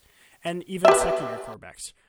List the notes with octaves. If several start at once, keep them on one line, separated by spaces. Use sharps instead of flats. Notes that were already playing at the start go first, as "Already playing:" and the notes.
G4 B4 E5